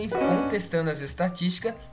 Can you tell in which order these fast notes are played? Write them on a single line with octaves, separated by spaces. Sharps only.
B4 F#4 D#5 C#4 D4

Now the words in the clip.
contestando as estatísticas